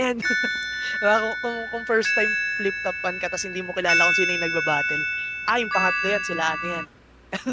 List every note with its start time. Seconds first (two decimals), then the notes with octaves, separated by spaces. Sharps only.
0.22 F#6 A6 C#7
2.05 G#6 C#7 E7
3.88 F#6 C#7 E7
5.71 D6 G#6 B6 E7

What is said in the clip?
yan. Diba? kung, kung, kung first time flip topan ka tapos hindi mo kilala kung sino yung nagbabattle. Ah, yung pangatlo yan, sila ano yan.